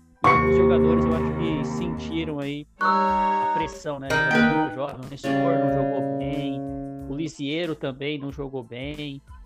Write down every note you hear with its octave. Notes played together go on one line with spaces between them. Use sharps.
D#2 C3 C#6 C#7
G3 D#4 C#5 C#6 E6 F#6
D#3
A#3 B4 G5
D#4
C#3 G3 C#4 D5